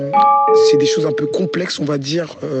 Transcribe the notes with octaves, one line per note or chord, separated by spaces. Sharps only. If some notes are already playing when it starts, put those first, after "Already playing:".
Already playing: C#5
G#5 D6
A4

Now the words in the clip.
c'est des choses un peu complexes, on va dire,